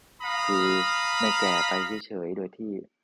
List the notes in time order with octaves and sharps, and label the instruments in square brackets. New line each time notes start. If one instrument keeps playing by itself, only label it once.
[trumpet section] F5 A#5 B5 D#6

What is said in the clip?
คือไม่แก่ไปเฉยๆ โดยที่